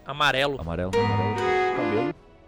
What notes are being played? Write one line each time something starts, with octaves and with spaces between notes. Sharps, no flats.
G#2 B3 A#4
F#4 G#4 B4
D4 F4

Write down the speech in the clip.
Amarelo. Amarelo, amarelo é show. Cabelo?